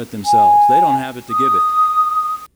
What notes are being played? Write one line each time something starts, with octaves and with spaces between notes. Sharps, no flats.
G#5
D#6